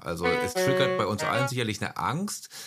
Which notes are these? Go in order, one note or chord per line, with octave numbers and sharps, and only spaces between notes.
B3
F#3
D#3
C#4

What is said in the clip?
Also es triggert bei uns allen sicherlich eine Angst,